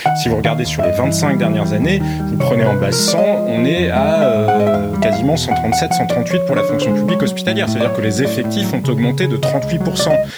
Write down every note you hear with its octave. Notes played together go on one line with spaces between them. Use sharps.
D#3 F#5
D#2
D#3 F5
D#2
E5
G2 D#5
E3
G3
E3
G3
D#2
D#3
G3
C3 C#5
C3
B4
F3
A#4
G#3
D5
G#3 D#5
F3
F3
F2
G#3 E5
G#3
E5
A2
F#5
G#3
D#5
E5
E2 F5
G3
E5
E2 F5
B2
E2 F#5
E2 F#5
F3 F#5
F3 D5
F3 C#5
D3
C#5
D3
C5
G#3
F#3 C#5
F#3
A2
A2
D5
F#3 C#5
F#3
A2 D5
A2
F#3
C#3
C#3
C#3
C#3 D#5
C#2
F#3
C#2 D5
D#5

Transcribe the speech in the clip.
Si vous regardez sur les 25 dernières années, vous prenez en base 100, on est à euh, quasiment 137, 138 pour la fonction publique hospitalière. C'est-à-dire que les effectifs ont augmenté de 38%.